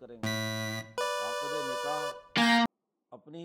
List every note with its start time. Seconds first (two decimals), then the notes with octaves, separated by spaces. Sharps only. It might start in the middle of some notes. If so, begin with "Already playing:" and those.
0.23 A2 B6
0.98 B4 D5
2.37 A#3 G#5 G6